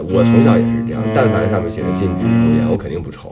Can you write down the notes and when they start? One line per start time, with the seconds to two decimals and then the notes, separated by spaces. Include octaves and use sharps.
0.11 A#2
0.94 A2
1.78 F#2
2.20 A#2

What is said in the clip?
我从小也是这样，但凡上面写着禁止抽烟，我肯定不抽。